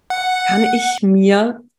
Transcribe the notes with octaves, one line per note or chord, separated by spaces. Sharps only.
F#5